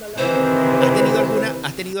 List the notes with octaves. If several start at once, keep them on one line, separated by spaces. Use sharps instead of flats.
C3 D#3 E3 C5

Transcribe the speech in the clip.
dolor es distinto. ¿Has tenido alguna, has tenido